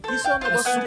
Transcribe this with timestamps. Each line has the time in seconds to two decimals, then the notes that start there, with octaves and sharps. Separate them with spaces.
0.04 A4 C5
0.24 F5 G5
0.41 F4 C5
0.65 B3 F#5 G#5 F#6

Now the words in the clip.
Isso é um negócio é